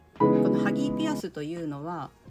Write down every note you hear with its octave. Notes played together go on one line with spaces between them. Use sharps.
C#3 E3 G#3 B3 D#4 B5